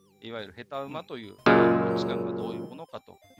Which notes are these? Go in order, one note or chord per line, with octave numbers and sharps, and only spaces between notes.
C#2 F#2 A#2 G#3